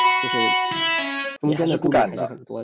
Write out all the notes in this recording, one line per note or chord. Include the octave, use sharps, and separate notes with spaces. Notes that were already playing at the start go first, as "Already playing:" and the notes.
Already playing: F#4 B5
E4
C#4